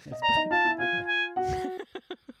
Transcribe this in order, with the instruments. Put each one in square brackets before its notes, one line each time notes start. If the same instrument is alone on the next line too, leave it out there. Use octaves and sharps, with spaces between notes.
[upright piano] D#5
[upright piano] D5 [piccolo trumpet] A#5
[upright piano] D#4 D#5
[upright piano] F4 F5 [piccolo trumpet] A5
[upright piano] E4 E5
[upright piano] F4 F5 [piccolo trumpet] G#5
[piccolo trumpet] G#5
[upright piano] F#4 F#5